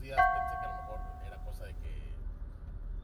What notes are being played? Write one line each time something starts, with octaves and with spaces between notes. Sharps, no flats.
F5 F#5 C#6 G6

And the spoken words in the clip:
días pensé que a lo mejor era cosa de que